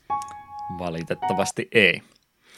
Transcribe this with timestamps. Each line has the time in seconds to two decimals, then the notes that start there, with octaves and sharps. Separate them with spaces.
0.10 G#5 C#6
1.22 F#5 A#5